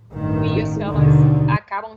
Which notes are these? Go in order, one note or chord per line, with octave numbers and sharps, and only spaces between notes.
A1 G2 D#3
D#2 B2 D3 D#3